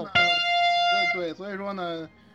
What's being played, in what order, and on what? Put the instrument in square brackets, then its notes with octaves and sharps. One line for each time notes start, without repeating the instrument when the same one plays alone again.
[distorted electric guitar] F5